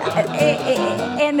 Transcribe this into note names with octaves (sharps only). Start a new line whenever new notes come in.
E3 F3
B3 C#4
F2 D3 F#3 A#3 D#4
C3 G#5
G#3 D4 F4 E5 A#5
B3 D#4 A#4 B4